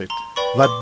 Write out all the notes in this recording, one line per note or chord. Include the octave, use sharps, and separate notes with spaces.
A#5 C6
B4 D5 G5 B5 C#6
C6 D6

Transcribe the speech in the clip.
het. Wat